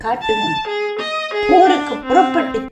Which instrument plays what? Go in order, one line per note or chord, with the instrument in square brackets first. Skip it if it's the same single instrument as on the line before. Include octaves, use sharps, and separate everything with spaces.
[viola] A5
G#4
D#5
G#4
D4
C4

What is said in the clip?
காட்டுகின்றன. போருக்கு புறப்பட்டு